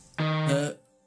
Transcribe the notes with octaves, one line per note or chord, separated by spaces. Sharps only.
D#3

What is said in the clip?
äh,